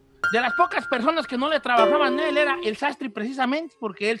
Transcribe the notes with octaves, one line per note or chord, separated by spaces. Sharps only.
F6 G6
F4 G4 D5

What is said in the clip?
De las pocas personas que no le trabajaban él era el sastre precisamente, porque él